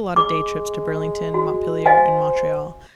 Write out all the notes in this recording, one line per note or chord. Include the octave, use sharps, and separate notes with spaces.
G#3 D6
F#4
C5 D#5 F5 G#5